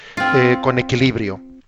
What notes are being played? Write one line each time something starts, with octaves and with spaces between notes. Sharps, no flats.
C4 F4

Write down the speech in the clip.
eh, con equilibrio